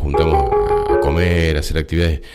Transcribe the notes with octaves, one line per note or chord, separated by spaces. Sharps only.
F#4 G#4 B4 G#5
G4 G5
G#4 G#5
G#4 G#5
F4 G#4 A4 C#5 G#5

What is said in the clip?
juntamos a comer, a hacer actividades.